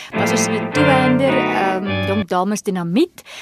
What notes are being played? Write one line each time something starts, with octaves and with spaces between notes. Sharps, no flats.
A2 F3 G3 A3 A#3
F#2 D3 A#4 C5 D6 F6
A3 B3 D#4 F#4 A#4 B4
G2 D5 G#5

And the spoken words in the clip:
Was ons in 'n two-hander ehm um, jong dames dinamiet.